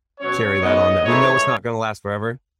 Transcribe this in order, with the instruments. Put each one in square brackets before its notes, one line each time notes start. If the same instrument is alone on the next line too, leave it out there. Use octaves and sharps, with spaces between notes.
[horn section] B2 F#3 C#4 C#5
G#2 F#3 B3 D#4 D#5
G#2 E3 A3 D#4 C#5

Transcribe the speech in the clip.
carry that on that we know it's not going to last forever.